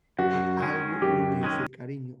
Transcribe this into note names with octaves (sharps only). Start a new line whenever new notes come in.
F#2 F#4
D#3 G#3 C#4
F#2 G4
D#3 G#3 C#4